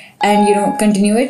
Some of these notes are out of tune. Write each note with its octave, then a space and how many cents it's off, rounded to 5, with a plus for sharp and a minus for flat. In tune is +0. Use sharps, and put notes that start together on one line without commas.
G#5 +5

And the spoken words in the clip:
and you know continue it.